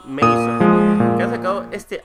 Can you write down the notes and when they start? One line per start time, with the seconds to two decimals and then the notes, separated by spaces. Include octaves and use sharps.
0.22 A#2 D#6
0.60 F3 G#3
1.00 A#2